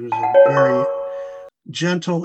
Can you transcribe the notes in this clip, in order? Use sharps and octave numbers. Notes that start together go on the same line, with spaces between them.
A5
F#5
C#5
A#4
C#6